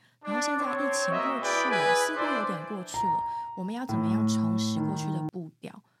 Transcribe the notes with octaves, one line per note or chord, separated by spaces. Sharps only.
D4
C4 C#5
A#3 F#4 D#5 E5
E4 G#4 B4 D5 G5 B5
G#4 B4 E5 G#5
D4 E4 C5 D5
A#5
A2
D#3